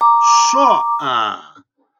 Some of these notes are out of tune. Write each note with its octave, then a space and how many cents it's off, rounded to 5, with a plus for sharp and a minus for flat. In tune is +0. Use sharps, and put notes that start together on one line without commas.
A#5 +0 D6 +0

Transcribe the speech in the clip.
Só a,